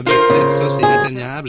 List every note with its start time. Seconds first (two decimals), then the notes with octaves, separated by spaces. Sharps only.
0.06 F4 A#4 C5
0.30 C#3
0.83 G#4